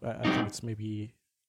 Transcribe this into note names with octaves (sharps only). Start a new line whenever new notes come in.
G3 C4 D#4